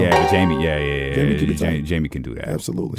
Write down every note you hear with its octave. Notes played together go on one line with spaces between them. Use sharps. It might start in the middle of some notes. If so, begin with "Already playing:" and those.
F#4 G4 B4 C#5 G5 A#5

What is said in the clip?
Yeah, but Jamie, yeah, yeah, yeah. Jamie keep it Jamie, tight. Jamie can do that. Absolutely.